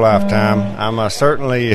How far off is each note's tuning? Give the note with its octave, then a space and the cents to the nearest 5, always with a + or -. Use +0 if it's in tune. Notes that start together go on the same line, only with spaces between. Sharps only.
G3 +30